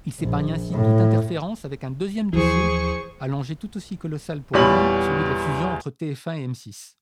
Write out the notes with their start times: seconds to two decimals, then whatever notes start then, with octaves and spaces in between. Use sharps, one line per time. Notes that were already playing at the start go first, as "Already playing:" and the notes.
0.20 A#1
0.71 A2
2.33 D#2 E3 F3 G#4 C5 C#6
4.53 E2 A#2 G3 C#5 B5 F#7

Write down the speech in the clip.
Il s'épargne ainsi toute interférence avec un deuxième dossier l'enjeu tout aussi colossal pour lui, celui de la fusion entre TF1 et M6.